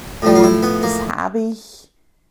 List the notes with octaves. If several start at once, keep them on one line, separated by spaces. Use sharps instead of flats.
A2 F3 A3
F4
E4
B3
A#3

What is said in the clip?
Und das habe ich